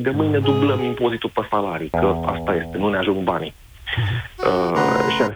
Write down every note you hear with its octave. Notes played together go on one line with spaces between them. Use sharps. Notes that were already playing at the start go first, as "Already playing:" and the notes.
G#2
G#4
E2
F#4
C#3 A3 B4 F#5 A#5 C6